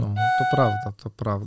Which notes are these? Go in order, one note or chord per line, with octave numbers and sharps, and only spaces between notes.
F#5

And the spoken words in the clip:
No, to prawda, to prawda.